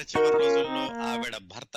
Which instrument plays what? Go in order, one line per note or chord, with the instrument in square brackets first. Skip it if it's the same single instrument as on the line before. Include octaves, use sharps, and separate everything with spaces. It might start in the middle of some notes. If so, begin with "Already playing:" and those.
[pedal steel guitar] D#4 F#4 [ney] A#4
[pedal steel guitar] D#4
C#4 F4
C4 D#4
A#3